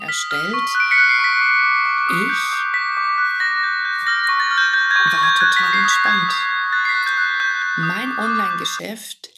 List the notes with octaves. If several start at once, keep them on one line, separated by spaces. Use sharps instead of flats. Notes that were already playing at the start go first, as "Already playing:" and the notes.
Already playing: D#6
F6 B6
F6
C#6
F#6
D7
B6 C#7
F#6
C7
C#6
B6
D6
D6
D6
D#6
G6
D#6
D6 B6
D6
F#6
D6 A#6
G6
G6
F6 A#6
C#6 A#6
A6
F6
G6
F6 G6
G#6
C#6
G6
C#6
G#6
F#6 G#6
B6
D#6
C7
D#6
B6
G6 G#6
D#6
G6
F#6 A6
C7
B6
F#6
G6
F#6
G6
G6
D#6
D6
D6
G6